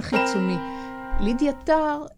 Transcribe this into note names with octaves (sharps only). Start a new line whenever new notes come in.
C4 A#4 C5 G5 B5 E7